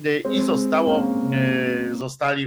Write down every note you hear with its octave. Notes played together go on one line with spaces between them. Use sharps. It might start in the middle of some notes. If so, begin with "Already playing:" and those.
G#3 C4
A#3 C#4